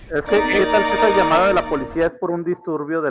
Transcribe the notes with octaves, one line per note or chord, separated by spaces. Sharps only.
A#3 D#4 D5 A#5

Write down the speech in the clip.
Es que, ¿qué tal si esa llamada de la policía es por un disturbio de